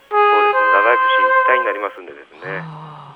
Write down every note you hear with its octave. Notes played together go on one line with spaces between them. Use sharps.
G#4
C5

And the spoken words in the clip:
そうですね。太宰府市一体になりますんでですね。